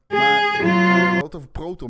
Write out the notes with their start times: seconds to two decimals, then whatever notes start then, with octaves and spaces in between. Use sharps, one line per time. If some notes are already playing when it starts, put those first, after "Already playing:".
0.13 G#4
0.61 F#3 F4